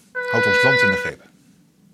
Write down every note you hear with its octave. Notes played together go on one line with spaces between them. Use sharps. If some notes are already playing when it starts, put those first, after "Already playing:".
B4